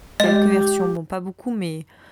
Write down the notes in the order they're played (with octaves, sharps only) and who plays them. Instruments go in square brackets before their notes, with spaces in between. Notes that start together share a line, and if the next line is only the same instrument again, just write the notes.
[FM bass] G#3 [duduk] G4 [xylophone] D#5